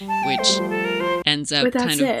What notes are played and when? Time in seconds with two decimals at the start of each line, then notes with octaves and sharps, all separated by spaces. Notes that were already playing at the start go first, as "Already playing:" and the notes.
Already playing: G3
0.08 A5
0.23 G5
0.39 A3 C5
0.49 G3
0.59 F3
0.70 A4
0.85 A#4
1.00 F3 C5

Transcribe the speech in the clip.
which ends up kind of it.